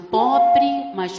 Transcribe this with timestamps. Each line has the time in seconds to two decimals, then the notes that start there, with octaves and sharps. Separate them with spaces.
0.12 F#4
0.19 G#5
0.25 F#5
0.31 F5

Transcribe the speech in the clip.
pobre, mais